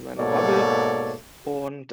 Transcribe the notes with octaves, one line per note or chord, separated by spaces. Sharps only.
G#2 B2 A#3 A4 C#5 D5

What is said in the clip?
seiner Bubble und